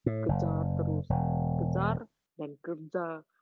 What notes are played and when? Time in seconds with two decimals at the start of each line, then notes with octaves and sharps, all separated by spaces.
0.06 A2
0.28 F#1
1.10 E1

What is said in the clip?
kejar terus kejar dan kerja